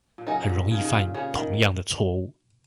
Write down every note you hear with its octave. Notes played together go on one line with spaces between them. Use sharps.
A#2
C#3 F#3 D#4 G#4 D#5
A#2
C#3
D#3
C#3
A#2
C#3 C#4 G#4 C#5
D#3